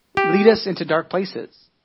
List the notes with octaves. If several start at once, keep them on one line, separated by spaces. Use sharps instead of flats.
G4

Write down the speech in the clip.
lead us into dark places.